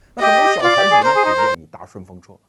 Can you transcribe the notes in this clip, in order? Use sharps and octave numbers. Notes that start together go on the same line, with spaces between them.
G4 D#5
F4 D5
G4
G#4
A#4 C5
G#4
D#4
A#4